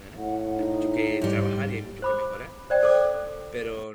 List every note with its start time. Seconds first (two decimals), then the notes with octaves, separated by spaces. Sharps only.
0.17 A2 F#5
0.56 D#4
1.21 G#2 G3
2.02 C5 B5 D6
2.70 C5 D5 G5
2.83 A4 C5 D6